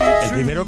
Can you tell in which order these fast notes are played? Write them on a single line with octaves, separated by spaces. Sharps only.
D#5 E5 G#4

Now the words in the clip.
El primero